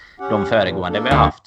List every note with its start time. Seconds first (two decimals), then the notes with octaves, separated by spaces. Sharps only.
0.20 C#4 G4 F#5
0.57 E2 G2 A#2
0.89 A#3 D4 A4
1.11 D2